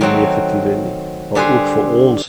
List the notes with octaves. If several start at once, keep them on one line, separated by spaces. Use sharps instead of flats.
D#3 F#3 A3 C4 F#4
D3 G3 G#4 B4 C5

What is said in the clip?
die negatiewe nie, maar ook vir ons